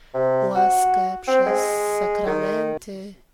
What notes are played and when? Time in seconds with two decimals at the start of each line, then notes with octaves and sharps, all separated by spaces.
0.14 C3
0.55 F#4
1.28 C4
1.47 G#3
2.26 D#3